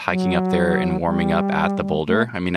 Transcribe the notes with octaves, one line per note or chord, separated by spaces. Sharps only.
F#3
G3
A3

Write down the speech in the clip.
hiking up there and warming up at the boulder. I mean,